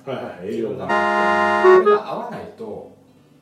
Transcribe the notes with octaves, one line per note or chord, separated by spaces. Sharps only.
G#3 F4 A#5
F#4
G#4